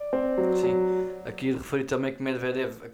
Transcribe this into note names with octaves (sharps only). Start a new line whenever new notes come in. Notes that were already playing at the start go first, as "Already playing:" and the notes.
Already playing: D5
C4
F#3
F#3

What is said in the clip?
Sim. Aqui referi também que Medvedev